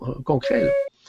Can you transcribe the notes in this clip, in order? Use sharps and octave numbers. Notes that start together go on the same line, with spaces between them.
C#5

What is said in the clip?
concrets. Là.